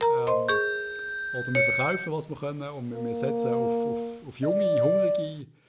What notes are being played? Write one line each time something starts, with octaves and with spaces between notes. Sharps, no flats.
A#4 A#5
C5 D#5 C6
G#4 C#6 G6
C#5 C#7
A#3
D5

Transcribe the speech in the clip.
Ähm, oder wir verkaufen, was wir können und wir setzen auf, auf, auf junge, hungrige,